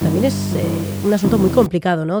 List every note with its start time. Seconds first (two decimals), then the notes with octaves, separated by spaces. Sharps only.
0.01 G2 D3 E3
0.51 F3
0.63 E3
1.24 E2 C3 E3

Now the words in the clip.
También es eh, un asunto muy complicado, ¿no?